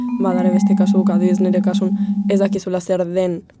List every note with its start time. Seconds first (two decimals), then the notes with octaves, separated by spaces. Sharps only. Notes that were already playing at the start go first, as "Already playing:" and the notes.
Already playing: B3
0.09 A#3
0.32 G3
0.38 G#3
0.53 G3
0.67 G#3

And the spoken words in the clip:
badare beste kasu, adiz nire kasun, ez dakizula zer den